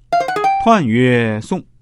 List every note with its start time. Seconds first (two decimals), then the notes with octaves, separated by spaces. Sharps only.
0.13 F5
0.20 C5
0.28 F#5
0.36 G#4
0.44 G5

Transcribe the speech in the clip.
彖曰：宋，